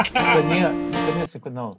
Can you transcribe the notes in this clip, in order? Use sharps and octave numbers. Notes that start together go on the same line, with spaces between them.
F3 A#3 D4
F3 A#3 D4